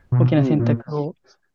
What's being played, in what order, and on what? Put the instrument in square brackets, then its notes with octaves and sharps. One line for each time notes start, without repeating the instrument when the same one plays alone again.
[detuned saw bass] B2
A#2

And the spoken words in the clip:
大きな選択を